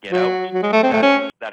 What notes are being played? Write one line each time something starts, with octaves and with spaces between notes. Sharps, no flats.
F#3
F#3
G#3
A3
C4
A3
C#4